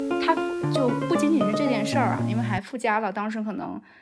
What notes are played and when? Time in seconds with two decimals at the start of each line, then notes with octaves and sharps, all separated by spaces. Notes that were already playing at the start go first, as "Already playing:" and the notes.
Already playing: C#4 A4
0.11 F4
0.37 F4
0.63 D3
0.75 D#5
0.88 C#4 B4
1.02 C5
1.15 G#3 D5
1.40 D3 D#5
1.53 D#5
1.66 C#4
1.92 A#2
2.19 A#2